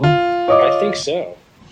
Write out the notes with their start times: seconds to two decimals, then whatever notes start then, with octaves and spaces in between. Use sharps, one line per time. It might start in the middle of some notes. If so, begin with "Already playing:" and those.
0.04 F4
0.48 C#5 D#5 D6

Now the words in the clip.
them. I think so.